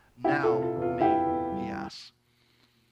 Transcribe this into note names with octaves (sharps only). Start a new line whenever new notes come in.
C3 E4 G4
F4 A4
C3
F4 A4
E2
F4
E2 E4 G4
E2
G3